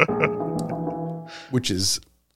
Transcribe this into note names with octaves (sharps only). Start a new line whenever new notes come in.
A#1 G#4
A#1
E3
A#1
E3
E3